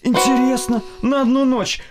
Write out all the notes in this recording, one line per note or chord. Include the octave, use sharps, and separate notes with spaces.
F#4 B4 C5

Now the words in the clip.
Интересно, на одну ночь.